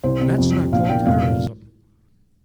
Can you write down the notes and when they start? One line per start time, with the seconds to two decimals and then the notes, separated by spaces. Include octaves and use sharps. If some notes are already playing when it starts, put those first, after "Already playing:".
0.03 C2 C5
0.21 C3
0.38 F2
0.56 C3
0.72 A#1 F5
0.89 A#2 G5
1.06 F1 F5